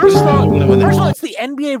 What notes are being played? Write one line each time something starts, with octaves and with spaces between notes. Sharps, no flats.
G4
D3 G#4
G2
G2
G3
D3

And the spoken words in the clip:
I first of don't all- think we're gonna win first of all it's the NBA